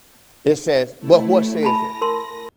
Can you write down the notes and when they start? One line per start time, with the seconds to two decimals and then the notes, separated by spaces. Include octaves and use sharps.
0.99 A3 E4
1.63 G#5 A5 B5 A#6
2.01 A#4 A5 C6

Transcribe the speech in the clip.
It says, But what says it?